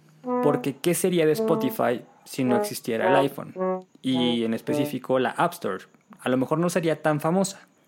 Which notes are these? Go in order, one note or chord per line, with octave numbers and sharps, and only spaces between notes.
B3
A3
G#3
F#3
F#3
E3
D3